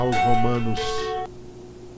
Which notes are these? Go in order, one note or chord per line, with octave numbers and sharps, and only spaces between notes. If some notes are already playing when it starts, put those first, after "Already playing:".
Already playing: F#4
A3 F#5
A3
A3
A3
F#4